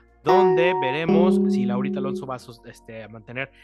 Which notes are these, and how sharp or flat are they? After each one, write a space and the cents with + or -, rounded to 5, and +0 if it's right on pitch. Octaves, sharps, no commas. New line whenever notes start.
F#4 +0 A#5 +0
G3 +40 F#4 -20